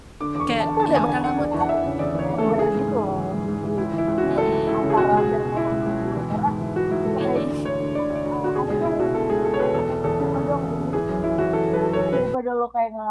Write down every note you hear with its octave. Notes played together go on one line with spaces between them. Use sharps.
D3 D6
E2 D6
C#6
E2
D3 A5
D3 A5
E2 G#5
E2 G#5
D3 F#5
E2 D5
E3
F#5
E2 E5
C#3
E2 D5
E3 C#5
E2
A4
C#3
E3 G#4
G#2
G#2
E3
E3
G#2
G#2
E3
C#2 E4
E3 E4
C#2
C#3 F#4
C#2 A4
E3
C#2 E4
C#3
G#4
B2 F#4
C#2
G#4
C#2
B2
B2 E4
C#2
C#2
B2
E3
G#2
G#2
E3
E3 F#4
G#2 E4
G#2 A4
E3 C#5
D3 D5
D2
D2 C#5
D3
D3 D5
D2
D5
D2
D3 F#4
B2 G#4
C#2 G#4
C#2 E4
B2 F#4
B2 A4
C#2 G#4
C#2 A4
C#5
B2 B4
E2 A4
E3
E2 A4
C#3
E2
E3
E2
C#3
E3 G#4
F#2
F#2 E4
E3 F#4
E3 A4
F#2 B4
F#2
E3 C#5
B2 B4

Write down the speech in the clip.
kayak ya udah lama member gitu loh di mm -hmm. eh, antara circle teman-teman gue karena juga kayak mm -hmm. gitu kan uh, ayo dong enak gak sih coba dong jadi gini gue kayak ayo ya daripada lo kayak nggak